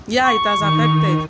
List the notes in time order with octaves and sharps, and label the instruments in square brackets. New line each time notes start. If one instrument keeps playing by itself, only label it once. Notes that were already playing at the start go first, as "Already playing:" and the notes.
[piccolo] C#6
[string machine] D#3 D#4